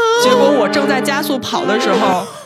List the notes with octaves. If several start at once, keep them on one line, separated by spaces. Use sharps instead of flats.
D3 G#3 D4 G4 D5
G#3 C4 F4 C5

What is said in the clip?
结果我正在加速跑的时候，